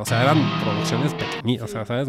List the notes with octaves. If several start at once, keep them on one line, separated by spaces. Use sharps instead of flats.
E2 A#2 D#3 D#5
G3
A4
A#3 F#4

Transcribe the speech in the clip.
O sea, eran producciones pequeñitas, o sea, ¿sabes?